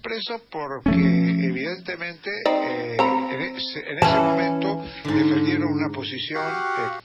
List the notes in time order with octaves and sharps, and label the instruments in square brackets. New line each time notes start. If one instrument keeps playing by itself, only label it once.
[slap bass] F3 A3 C#4
[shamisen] C4 D#4 D5
C4 A#5 B5
[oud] E3 C#4 B4 [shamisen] A5
[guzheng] G#2 D3
[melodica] F#4 G4 F5 F#5